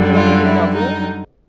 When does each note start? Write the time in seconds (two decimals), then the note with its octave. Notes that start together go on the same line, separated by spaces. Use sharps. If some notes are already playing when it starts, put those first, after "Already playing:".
Already playing: F#2 D3 G3
0.14 F4
0.44 E4
0.75 D#4